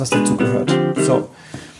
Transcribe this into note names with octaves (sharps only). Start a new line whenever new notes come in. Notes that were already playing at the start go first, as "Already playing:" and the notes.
B2 G#3 D4 G#4 B4
C2 C3 G3 B3
D3 F3 C4 G4
C3 D#3 G3